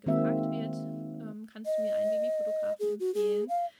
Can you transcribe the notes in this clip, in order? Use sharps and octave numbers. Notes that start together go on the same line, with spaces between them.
D#3 G#3 A#3 C4 F#4 E5
D#5
G#4
F#4
G#4
F5